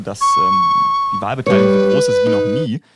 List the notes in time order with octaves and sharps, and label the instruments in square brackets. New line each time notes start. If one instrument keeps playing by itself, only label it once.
[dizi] C#6
[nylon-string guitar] G3 C#5 [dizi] B4
[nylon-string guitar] D#4